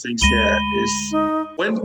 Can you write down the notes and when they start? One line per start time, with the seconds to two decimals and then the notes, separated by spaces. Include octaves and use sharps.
0.21 D2 G#3 B5 A#6 D#7 G7
1.11 D#4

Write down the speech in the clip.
things here is when